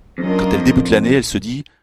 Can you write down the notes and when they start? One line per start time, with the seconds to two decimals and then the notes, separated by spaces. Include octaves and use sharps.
0.18 F2
0.23 F#2 A#3 D4 F4 A#4 D#5
0.54 F2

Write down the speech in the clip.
quand elle débute l'année, elle se dit